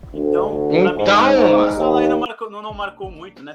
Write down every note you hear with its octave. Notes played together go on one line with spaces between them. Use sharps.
D2
G#2
G#2
D#2